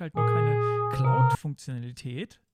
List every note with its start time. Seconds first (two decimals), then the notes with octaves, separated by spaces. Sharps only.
0.17 A#2 G#4
0.93 C3
1.05 B2 A#4